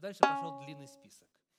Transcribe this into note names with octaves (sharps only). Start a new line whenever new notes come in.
C#4